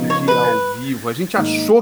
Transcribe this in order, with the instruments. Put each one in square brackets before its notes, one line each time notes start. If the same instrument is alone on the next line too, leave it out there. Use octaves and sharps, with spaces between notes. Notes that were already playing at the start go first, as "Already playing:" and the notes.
Already playing: [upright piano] C#3 F3 B3 D#4
[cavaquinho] C#5
B4
[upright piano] G#2 D#3 A#3 D#4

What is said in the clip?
um dia ao vivo. A gente achou